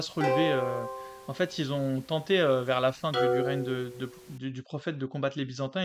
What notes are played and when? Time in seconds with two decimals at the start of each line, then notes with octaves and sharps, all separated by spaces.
0.21 G4 C5
3.14 F#4 B4 F#5 D6 E6 F6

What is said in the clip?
se relever. Euh, en fait, ils ont tenté vers la fin du, du règne de, du, prophète de combattre les Byzantins.